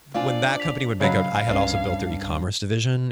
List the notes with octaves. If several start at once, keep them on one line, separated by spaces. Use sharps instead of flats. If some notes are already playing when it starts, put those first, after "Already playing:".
C4 D4 F4 D5 F5 G#5
B6 F7
C#3 F#3 C#5 D#5 F5 B5
C2 G2 C#4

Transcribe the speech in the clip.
when that company went bankrupt, I had also built their e-commerce division.